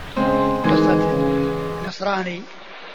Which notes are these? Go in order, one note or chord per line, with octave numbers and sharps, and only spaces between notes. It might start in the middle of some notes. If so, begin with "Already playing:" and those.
C#3 G#3 C4
D#3 E3 G#3
C#3